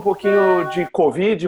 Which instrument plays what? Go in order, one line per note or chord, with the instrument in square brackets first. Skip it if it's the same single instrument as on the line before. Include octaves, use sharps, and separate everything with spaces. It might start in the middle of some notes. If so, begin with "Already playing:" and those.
[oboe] F#4 [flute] D#5
[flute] G5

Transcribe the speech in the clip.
pouquinho de Covid,